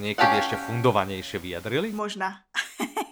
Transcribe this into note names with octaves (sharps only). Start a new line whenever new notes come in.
C#4 G4 A4 F5 F#5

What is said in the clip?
niekedy ešte fundovanejšie vyjadrili. Možná.